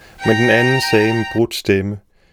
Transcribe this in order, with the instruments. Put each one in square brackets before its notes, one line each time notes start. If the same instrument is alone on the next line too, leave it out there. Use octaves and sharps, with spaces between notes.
[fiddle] G5 A#5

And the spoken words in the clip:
men den anden sagde med brudt stemme,